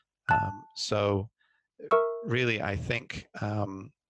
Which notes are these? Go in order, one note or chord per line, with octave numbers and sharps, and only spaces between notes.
A5 F#6
A#4 E5 C#6 E6